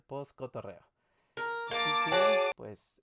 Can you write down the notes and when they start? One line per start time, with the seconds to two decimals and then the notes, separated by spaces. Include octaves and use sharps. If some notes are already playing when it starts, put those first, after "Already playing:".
1.37 A#4
1.71 A#3 A5 D6 A6
2.12 F#4 G#4 C#5